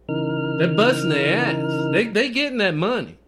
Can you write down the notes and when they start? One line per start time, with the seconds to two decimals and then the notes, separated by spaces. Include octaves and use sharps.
0.09 C#3 E3 D#4 A#4 F6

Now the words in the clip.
They're busting their ass. They they getting that money.